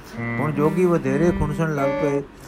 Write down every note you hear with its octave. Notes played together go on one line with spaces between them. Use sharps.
A#2
G3
G3
D4 C#5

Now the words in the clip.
ਹੁਣ ਜੋਗੀ ਵਧੇਰੇ ਖੁਣਸਣ ਲੱਗ ਪਏ,